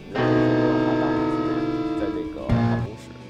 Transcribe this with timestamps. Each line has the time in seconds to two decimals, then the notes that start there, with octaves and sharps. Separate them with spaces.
0.16 B2 C4 D#4 E4 A4 D#5
2.49 A#2 F3 A#3